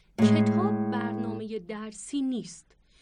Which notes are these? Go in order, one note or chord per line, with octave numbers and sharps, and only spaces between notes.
A2 G#3